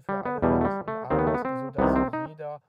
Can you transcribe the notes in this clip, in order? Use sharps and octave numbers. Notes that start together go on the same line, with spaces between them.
G3
B3
E2 B2 G3
A3
G3
A3
D#2 D#3 C4
B3
A3
B3
C4
C2 C3 D#3 B3
C4
D#4